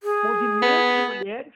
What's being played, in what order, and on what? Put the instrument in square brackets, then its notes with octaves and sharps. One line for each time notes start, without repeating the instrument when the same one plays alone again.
[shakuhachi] G#4
[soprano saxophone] B3